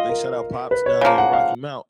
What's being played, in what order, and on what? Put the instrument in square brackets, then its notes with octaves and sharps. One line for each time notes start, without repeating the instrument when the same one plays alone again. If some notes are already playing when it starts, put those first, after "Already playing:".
Already playing: [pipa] F4 D#5 [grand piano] F5
[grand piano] A#4
B4
C#5
[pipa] C#3 F3 A#3 [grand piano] F5
[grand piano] F#5
F5